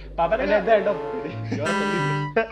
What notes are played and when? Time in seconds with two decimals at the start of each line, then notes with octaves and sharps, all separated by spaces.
0.24 C#3 F4
0.65 A4
1.31 A2
1.66 G3 G#3 B5
1.98 D3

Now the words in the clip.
पापा ने end of the day, you are a Sandhi, bro.